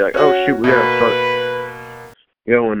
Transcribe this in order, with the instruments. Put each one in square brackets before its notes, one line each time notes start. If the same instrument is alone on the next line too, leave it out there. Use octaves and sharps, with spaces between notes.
[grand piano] C#4 F#4
[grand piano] B2 A#3 [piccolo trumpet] B4